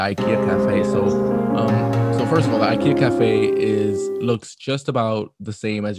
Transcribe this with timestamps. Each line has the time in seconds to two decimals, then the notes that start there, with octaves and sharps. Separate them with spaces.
0.18 C3 G#3
0.56 G#3
0.93 A#3
1.12 G#3
1.23 C4
1.31 A#3
1.50 C#4
1.68 A#2
1.93 A#2
2.18 G#2
2.33 A#2 C4
2.43 G#2 C#4
2.81 F4
3.19 G4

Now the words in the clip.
IKEA cafe. So um so first of all, the IKEA cafe is looks just about the same as